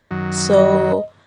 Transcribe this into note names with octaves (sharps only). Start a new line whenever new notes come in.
F#2 D#3 F#3
D#5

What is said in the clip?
So,